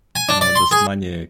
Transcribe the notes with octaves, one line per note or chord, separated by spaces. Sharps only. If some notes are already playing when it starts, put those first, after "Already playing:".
G#5
D4
D5
C6
G#4